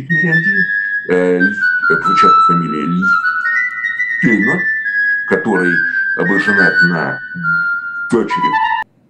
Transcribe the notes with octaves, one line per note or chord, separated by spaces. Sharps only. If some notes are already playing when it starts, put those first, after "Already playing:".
A#6
A6
G#6
G6
F#6
F6
E6
F6
E6
F#6
A#6
B6
A#6
B6
A#6
B6
B6
A6
G#6
F#6
G6
G#6
G6
A#6
A6
G6
F#6
F6
B5
B5
A5
A#5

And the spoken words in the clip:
Финляндии, э, человека фамилия Лейно, который был женат на дочери